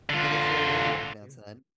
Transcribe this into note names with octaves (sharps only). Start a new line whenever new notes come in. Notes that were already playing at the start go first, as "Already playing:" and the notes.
D3 F4